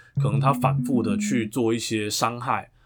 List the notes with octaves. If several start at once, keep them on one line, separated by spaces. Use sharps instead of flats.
C#3
C#3
B3
C#3
B3
G#3
G#3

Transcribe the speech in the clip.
可能他反复的去做一些伤害